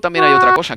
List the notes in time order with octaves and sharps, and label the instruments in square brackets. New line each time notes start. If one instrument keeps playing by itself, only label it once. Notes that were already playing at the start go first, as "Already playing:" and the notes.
[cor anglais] F#4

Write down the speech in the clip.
también hay otra cosa,